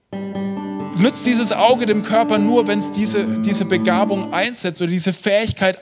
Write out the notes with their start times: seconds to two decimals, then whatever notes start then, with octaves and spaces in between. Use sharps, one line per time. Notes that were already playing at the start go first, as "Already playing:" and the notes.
0.13 G3
0.35 G3
0.57 D4
0.80 D3
1.02 D3
1.25 A3
1.47 D3
1.69 D3
1.92 D3
2.14 D4
2.37 D3
2.59 D4
2.82 G3
3.04 A2
3.26 A2
3.49 G3
3.72 A2
3.95 D4
4.16 D4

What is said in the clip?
nützt dieses Auge dem Körper nur, wenn es diese, diese Begabung einsetzt oder diese Fähigkeit